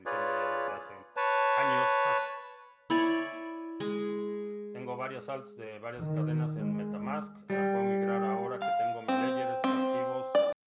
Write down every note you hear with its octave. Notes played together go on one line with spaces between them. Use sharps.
F4 G#4 B4 C#5 D5
B4 C#5 A5
E4 C#5 D5 G#5
G#3
D#3
G#3
G3
F5
C4
C4
D5